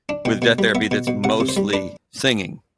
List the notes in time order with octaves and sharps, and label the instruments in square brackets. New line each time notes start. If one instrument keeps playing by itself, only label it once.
[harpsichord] D4
B2 G5
B2
G3
B3 E5
B2
B2
C3 F#5
C3
C5
G3
D4 B4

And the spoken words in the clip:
with Death Therapy that's mostly singing